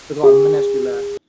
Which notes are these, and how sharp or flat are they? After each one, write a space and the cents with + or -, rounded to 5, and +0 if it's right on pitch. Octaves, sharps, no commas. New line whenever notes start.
G#4 -40